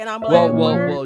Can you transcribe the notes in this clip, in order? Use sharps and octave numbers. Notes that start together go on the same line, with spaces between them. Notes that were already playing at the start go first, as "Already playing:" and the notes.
E5
A#2 C#5
A#2
F3